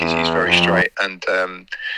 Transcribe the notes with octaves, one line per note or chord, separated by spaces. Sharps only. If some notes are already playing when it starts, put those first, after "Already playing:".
Already playing: E2
F2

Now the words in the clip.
He's, he's very straight, and um,